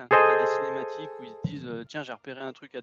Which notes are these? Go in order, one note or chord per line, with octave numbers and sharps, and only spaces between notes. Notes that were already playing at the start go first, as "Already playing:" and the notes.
G#4 A4 C5 D#5 G#5